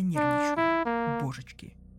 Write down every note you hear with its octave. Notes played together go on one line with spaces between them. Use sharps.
D4
E4
A#3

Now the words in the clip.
нервничаю. Божечки.